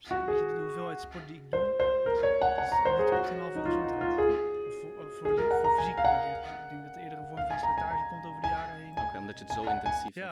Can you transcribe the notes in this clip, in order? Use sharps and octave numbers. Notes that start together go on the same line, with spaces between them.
F#4
G#4
C5
C5
A#4
C#5
F#5
F#5
A#5
C5
G#4
F#4
D#4
F4
D#4
F4
G#4
G#4
A#4
F#5
A#5
G#5
F5
F#5
F5
G#5
A#5
G#5
A#5
G#5
G#5
G#5
F#5
G#5